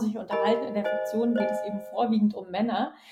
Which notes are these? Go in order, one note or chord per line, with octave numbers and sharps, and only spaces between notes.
G4 A#4 D#5 G#5 B5
C5 D#5 G#5
C5 D#5 G#5